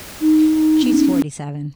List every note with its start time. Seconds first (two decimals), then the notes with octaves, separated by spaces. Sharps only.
0.21 D#4
0.83 B3
0.91 C#4